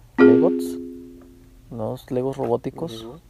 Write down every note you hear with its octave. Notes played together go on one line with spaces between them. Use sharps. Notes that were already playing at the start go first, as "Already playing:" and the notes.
C4 F4 G#4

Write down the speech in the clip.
Legots. Los Legos robóticos Ujú.